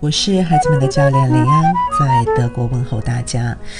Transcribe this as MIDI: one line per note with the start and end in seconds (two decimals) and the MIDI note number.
0.51 0.61 78
0.64 0.81 71
0.82 0.90 67
0.95 1.08 73
1.13 1.22 83
1.29 1.43 63
1.46 1.61 84
1.63 1.71 79
1.74 1.89 83
1.91 2.03 87
2.08 2.20 82
2.26 2.38 69